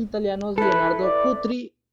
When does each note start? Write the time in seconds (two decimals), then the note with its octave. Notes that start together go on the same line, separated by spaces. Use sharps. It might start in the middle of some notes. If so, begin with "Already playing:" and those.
0.58 E4 A4 B4
1.03 D5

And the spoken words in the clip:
italianos Leonardo Cutri,